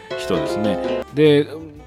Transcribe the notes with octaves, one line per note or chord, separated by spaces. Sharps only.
F#4 C5 E5
E4 G4 D#5
G#3 F4
C4
B2 A3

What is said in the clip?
人ですねで